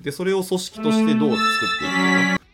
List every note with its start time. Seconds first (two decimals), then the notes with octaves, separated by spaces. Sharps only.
0.77 A3
1.33 E6 A6
1.83 F#3 C#4 D5 B6